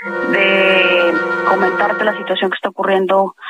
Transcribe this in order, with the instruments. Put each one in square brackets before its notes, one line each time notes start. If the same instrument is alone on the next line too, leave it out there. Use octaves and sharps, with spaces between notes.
[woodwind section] F3 G3 F#4 A#4 B4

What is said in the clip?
de comentarte la situación que está ocurriendo